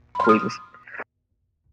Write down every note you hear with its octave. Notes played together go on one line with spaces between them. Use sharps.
B5 C6 D#6 F6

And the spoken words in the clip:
coisas.